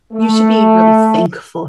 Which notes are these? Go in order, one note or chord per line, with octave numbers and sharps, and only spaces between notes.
A3